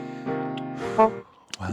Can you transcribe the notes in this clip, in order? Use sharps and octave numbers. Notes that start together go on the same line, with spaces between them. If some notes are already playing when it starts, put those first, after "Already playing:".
Already playing: C3 D#3 A#3 F4
C3 D#3 A#3 F4
A#2 G3 A#3 F4
A3